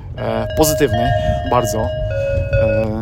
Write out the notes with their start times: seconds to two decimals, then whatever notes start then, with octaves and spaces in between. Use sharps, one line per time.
0.18 D#5
0.50 D#5
0.82 D#5
0.93 F5
1.05 D#5
1.46 D#5
1.79 D#5
2.11 C#5
2.53 C#5